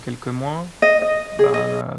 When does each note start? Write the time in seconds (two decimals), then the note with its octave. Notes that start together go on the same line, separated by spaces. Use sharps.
0.82 D#5
1.02 D#5
1.39 G#4
1.54 D#5